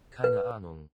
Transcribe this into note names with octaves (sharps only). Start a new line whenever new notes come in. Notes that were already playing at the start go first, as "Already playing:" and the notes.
B4